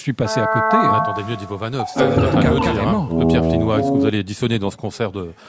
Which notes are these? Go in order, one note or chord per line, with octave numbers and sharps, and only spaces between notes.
A3
F5 A5 C#6
F#5
A#3 C4 C#4 G4 B4
F2 A2 D3 C#4 D#6 E7
F3 A#3 C4 D4
D#2 A#4
A5 B5
E2
C#3